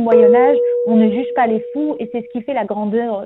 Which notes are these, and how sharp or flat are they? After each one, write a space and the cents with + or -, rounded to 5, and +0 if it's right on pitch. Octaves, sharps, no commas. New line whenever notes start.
B4 -35